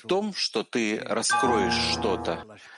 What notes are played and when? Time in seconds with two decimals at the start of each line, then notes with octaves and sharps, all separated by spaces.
1.30 G#5 D6 G6
1.45 E2 A#2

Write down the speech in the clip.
том, что ты раскроешь что-то,